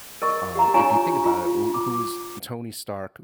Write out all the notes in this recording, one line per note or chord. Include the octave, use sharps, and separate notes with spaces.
A#4 D#5 C#6
G4 F5 A#5
D4 F4 C#5 G#5 A#5 C#6
F4
D6